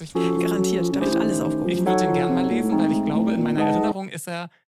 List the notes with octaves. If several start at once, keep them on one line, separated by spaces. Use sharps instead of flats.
F3 C#4 F#4 A4
F3
F#3
F3
C#3
D3 A3 C#4 E4 G4 C5
E3
D#3
D#3
F3
F#3 D#4 F#4 A4 C#5 F#5
F3
C3
A#2
A2
G#2 A3 C4 D#4
G#2
A2
A#2
G#2 G#4 B4 D#5 F#5 A5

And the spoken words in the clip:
Ich, Garantiert, da wird ich, alles aufgehoben. Ich würde den gern mal lesen, weil ich glaube, in meiner Erinnerung ist er